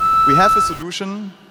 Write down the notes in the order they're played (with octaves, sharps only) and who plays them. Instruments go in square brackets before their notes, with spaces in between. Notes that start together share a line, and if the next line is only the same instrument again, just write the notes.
[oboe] E6